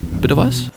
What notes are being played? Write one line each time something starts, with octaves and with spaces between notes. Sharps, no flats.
E2
G2
B2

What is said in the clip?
Bitte was?